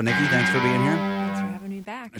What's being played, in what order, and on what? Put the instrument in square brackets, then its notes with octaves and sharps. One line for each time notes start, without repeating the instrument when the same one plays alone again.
[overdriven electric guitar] F#2
F2
F#2
G2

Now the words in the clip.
Nikki, thanks for being here. Thanks for having me back.